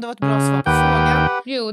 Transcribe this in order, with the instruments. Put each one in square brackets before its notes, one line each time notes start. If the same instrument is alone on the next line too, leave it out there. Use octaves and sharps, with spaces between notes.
[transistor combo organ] C#3
[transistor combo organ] D#2 G5 [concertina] G4 B4 F#5